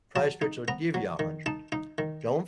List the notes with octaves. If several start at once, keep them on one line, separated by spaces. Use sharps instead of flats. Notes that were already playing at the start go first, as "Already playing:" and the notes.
F#3 A5
D#4
B3 A#5
F#3
D#3
D#4 A5
D#4
D#3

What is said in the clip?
PrizePicks will give you 100. Don't